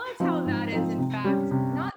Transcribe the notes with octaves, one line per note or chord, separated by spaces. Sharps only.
F3 C4 D#4
G#2
F3 C4 D#4
C3
G3 C#4
C3